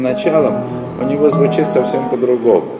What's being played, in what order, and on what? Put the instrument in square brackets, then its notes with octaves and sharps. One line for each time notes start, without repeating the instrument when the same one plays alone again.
[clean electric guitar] G#3
G#3
B2
B2
E2
E2
G#3
G#3
[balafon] E3 [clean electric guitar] G#3
[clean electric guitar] B3
G#3
B3
A#3